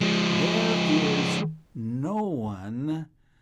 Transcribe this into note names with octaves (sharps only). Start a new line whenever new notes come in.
F3 G#3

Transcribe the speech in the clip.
there is no one